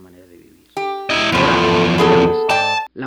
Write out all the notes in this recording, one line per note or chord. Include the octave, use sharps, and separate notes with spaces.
G4
E4 D#5
E2 A2 F3 A3
B3 G#4 A4
G#2 D5 G5 A5